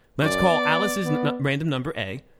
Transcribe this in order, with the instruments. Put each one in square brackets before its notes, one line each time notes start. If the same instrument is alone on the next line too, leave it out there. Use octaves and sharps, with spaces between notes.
[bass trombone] F#2 [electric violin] D5
[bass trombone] B3
B3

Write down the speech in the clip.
Let's call Alice's n- random number A,